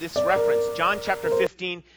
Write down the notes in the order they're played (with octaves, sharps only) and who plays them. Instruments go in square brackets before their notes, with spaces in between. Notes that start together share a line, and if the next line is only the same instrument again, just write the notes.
[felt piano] D5
A#4
A#4
C5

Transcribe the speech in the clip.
this reference, John chapter 15